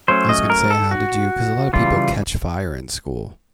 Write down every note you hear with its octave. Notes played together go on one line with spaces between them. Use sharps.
F#3 A3 C#4 C5
D#5
A#4
A4
F#4
C#3 E3 G3 F4